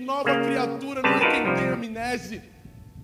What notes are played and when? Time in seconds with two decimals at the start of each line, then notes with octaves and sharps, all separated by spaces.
0.25 C#3 A#3
1.04 C#3 G3 C4 G4 B4 A5
1.21 D#4 F4 F#4 A#4 B4 A5
1.45 C3 F3 G3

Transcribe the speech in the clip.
nova criatura não é quem tem amnese.